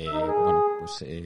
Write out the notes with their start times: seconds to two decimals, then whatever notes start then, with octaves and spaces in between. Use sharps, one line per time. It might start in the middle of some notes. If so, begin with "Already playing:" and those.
0.07 E5
0.14 D#4
0.21 A#4
0.28 G#4